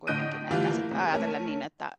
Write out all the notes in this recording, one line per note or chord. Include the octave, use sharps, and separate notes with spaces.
A2 D3 D#5 G6 D7 D#7
D3 E3 G3 A3 F4 G4
E3 A#3 E4
C3 G#3
A3 C#4 A#4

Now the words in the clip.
kuitenkin ehkä sitten ajatella niin, että,